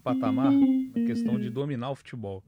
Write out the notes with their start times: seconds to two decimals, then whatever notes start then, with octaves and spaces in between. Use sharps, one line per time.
0.09 C4
0.26 C4
0.44 C#4
0.62 C4
0.96 A#3
1.15 A#3
1.26 A3
1.33 G#3